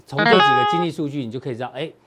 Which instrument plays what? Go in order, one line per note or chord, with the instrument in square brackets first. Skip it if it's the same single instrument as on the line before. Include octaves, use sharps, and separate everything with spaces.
[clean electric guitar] G#3
A#3
F#3
G#4